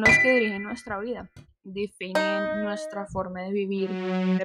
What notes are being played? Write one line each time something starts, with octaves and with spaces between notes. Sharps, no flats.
B6 D7
D#4
F#3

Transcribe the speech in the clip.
los que dirigen nuestra vida, definen nuestra forma de vivir, de